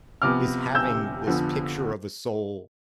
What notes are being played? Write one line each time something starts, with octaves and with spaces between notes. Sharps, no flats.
C3 F3 B3 D6 F6
E6 G6
F2 D3 F3 B3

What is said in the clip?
is having this picture of a soul,